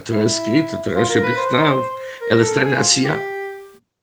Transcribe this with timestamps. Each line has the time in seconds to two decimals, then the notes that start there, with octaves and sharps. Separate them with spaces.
0.12 E4
0.95 F4
1.09 A#4
1.23 B4
1.37 C5
2.21 A#4
2.33 A#4
2.42 A4
2.54 A4
2.62 G#4
2.77 F4
3.05 G4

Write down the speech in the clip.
Torá escrita, a Torá Shebichtav, ela está na Asiá,